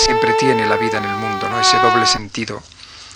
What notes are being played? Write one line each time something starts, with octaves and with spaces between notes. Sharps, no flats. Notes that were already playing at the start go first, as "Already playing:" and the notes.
Already playing: A4
G4
F#4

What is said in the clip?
siempre tiene la vida en el mundo, ¿no? ese doble sentido